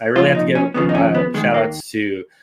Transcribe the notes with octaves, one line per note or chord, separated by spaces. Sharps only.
B1 A#2 F3 F4
D#4
C#4
D#2 C#3 F3 B3
D#4
C#4
B3
D#2 D#3 G#3
A#3